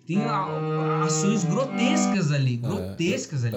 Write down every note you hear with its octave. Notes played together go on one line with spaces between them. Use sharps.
D3
D#3
D3
G3 B3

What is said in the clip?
Tem ações grotescas ali, é, grotescas é, ali.